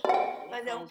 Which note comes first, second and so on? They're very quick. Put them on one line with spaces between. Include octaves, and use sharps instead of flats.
D5 F#5 G5